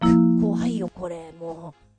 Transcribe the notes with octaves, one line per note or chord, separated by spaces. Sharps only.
F3 A#3 E4